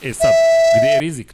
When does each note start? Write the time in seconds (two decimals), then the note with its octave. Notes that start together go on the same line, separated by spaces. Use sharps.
0.21 E5